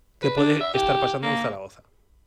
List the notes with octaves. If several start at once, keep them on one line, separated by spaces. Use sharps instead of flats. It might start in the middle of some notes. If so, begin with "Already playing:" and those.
B4
D4
E5
G4
A#3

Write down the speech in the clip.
que puede estar pasando en Zaragoza.